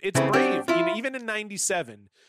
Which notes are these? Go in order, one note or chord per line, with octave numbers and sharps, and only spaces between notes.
C#3 E3 A3 C4
F#3 C4 D4 G4
E4 F4